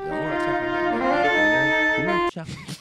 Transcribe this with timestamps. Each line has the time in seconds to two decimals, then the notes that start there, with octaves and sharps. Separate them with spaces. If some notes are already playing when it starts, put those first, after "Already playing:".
Already playing: G4
0.11 D#4
0.29 F4
0.64 F4
0.92 A#3
1.00 C4 F4
1.12 D4
1.24 A4
1.36 D#4
2.08 F4